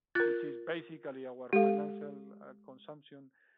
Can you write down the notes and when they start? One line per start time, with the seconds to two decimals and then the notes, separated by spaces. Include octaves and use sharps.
0.15 F4 A#4 F#6 A6
1.53 G#3 G4 A4 F5